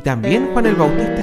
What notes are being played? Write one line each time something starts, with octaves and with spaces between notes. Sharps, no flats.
G3
F#3
E3
F#3
G3
A#3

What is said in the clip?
también Juan el Bautista